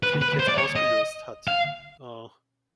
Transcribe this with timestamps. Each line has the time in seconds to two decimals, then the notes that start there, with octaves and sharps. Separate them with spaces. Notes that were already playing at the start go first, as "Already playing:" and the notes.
0.03 B4
0.22 B4
0.39 C5
0.48 D5
0.58 C#5
0.76 D#5
1.48 F5